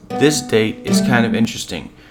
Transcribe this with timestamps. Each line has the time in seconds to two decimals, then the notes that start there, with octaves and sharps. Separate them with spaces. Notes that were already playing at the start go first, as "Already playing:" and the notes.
0.10 B3
0.87 G3
0.92 A3